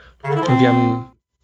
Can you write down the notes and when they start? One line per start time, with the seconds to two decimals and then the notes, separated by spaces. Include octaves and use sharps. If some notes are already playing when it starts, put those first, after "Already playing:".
0.24 C#3
0.30 D3
0.36 E4
0.41 F3
0.47 C4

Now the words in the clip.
Und wir haben